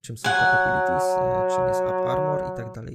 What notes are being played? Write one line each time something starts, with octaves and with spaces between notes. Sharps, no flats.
F#3 F#5 G#5